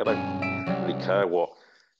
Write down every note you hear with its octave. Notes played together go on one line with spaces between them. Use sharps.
B1 G2 C#4 D#7
E5 D7
C2 F#3 G3